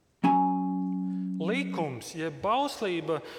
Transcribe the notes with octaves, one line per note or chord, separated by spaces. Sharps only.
F#3 C#4 G#5 A#5